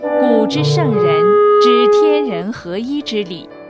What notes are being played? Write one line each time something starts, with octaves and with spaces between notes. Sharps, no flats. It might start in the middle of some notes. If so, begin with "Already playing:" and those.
B3 C#4 D4 B4 D5
A#2 D3
G#4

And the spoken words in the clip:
：“古之圣人知天人合一之理。”